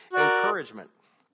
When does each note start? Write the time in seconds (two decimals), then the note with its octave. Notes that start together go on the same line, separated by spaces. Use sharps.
0.13 F#4
0.16 D5
0.19 A#4